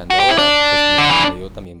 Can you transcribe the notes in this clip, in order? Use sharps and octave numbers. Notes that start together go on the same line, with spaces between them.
F#4
G4
E4
D4
D3
E3